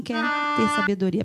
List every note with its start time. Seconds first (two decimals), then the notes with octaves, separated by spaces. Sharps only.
0.13 D#4
0.22 D4